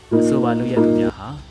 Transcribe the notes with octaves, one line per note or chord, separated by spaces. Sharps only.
A#2 A#3 D#4
A#2 A#3 D#4